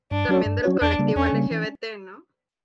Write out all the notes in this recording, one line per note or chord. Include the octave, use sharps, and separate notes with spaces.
G2 D4
F#3 C#4 F#4 C#5
G2
F#3 C#4 F#4 C#5
E2 D4
C#3 G3 A#3
E2 C#4
C#3 G3 A#3
E3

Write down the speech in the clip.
también del colectivo LGBT, ¿no?